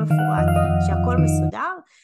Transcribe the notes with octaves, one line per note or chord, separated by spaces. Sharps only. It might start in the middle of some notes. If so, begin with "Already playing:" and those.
Already playing: D#3
D#3 F5
F#5
F5
F2 D#5
F5
D#5
F2
F2
D#3